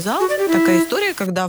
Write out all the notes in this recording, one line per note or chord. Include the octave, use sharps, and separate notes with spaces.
F#4
D5
G4
E4